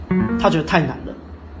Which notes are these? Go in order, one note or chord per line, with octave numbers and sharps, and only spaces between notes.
F#3
A2
A#3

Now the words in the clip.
他觉得太难了，